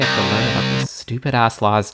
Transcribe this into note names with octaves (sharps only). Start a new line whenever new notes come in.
C2